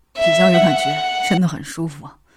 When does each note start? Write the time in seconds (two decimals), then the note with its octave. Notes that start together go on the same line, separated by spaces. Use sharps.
0.17 E5
0.53 F#5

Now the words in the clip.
比较有感觉，真的很舒服。